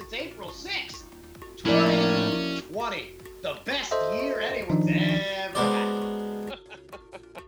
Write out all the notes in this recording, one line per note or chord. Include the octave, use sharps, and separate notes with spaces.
A2 F3 A#3 C#4 E4 D5
A4 C5 D#5 E5
D#3 F3 D4 D#4
G#3 B3 D4 A#4 C5 D5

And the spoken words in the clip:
It's April 6th, 2020. The best year anyone's ever had.